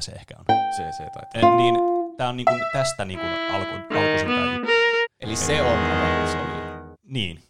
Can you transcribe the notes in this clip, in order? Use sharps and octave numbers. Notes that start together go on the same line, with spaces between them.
G5
F4
E5
E4
D#3
B3
A#4
E2 D#3 G#3 F#5